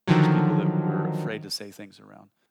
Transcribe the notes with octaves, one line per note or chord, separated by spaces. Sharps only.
D3 D#3 F3 F#3